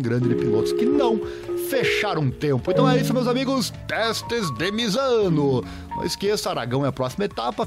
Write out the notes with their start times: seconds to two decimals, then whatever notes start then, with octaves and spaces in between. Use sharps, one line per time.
0.22 F3 C#4 F4
0.30 G#4
0.38 F4
0.47 G#4
0.54 F4
0.62 G#4
0.70 F4
0.78 G#4
0.86 F4
0.95 G#4
1.02 F4
1.48 F4
1.74 A#4
1.80 G#4
2.67 C#5
2.75 D#3 G#3 C#4 A#4
4.02 C#6
4.23 A#5
4.43 C#6
4.64 C#6
5.28 F3 C#4
5.91 A#5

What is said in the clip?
grande de pilotos que não fecharam tempo. Então é isso, meus amigos. Testes de Misano. Não esqueça, Aragão é a próxima etapa.